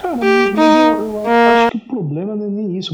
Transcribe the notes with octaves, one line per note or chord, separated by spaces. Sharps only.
G4
D#4
A#3